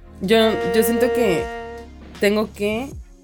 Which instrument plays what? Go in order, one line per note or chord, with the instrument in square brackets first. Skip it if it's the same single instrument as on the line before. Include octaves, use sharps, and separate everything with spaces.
[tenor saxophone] A#3 [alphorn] A#4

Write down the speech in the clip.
yo, yo siento que tengo que